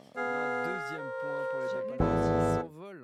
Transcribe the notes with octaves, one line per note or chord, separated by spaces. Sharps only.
B3 G#4 F5
A#4 C5
G#1 E2 B3 E4 A4